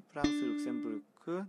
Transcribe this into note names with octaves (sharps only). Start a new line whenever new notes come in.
D4